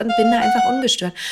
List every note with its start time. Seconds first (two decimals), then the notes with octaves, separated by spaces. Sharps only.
0.10 F5
0.25 F5
0.42 F#5
0.58 F#5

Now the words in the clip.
und bin da einfach ungestört.